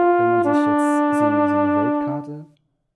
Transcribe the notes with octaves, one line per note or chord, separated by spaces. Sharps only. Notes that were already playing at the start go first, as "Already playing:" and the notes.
Already playing: F4
D4